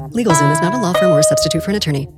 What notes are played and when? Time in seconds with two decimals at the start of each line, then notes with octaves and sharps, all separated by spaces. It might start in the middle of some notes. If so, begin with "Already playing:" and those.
0.30 E4
0.94 D#5